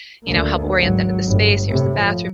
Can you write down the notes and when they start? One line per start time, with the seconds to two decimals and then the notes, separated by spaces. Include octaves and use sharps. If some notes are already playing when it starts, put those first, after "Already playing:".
0.24 D2 A#3
0.78 G#1 F#3
1.26 G1 A2
1.65 A2 C3
1.98 F3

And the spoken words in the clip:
you know, help orient them to the space. Here's the bathroom.